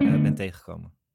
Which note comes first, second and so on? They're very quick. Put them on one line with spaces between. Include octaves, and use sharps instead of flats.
C#4 A3 D3 B3